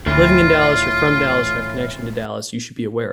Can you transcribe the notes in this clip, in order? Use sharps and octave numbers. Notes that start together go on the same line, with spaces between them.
D2 A2 E3 F4